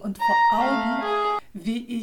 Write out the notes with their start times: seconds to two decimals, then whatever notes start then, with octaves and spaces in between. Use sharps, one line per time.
0.20 A#5
0.55 A3 F5
1.01 G#4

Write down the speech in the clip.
und vor Augen, wie